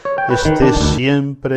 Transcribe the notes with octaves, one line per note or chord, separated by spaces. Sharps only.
C#5
G5
B4
D#3
D4
D2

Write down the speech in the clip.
esté siempre